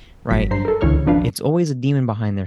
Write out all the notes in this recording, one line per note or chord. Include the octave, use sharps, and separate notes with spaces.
G1 F#3 B6
G2 C5 A#5 C7
A4 A#4
C#2 D3 E3 C#5 C#6 F6
G#1 F3 D4 B4 F5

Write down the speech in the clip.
right? It's always a demon behind there.